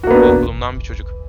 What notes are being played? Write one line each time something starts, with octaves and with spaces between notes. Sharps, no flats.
A#3 B3 D4 F#4